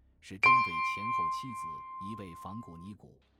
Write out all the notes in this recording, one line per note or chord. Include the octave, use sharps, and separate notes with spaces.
C6 D7